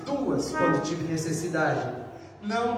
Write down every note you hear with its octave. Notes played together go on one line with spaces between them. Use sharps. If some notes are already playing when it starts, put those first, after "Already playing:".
D#2 C#3 G#3 C#4 D#4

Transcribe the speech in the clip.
duas, quando tive necessidade. Não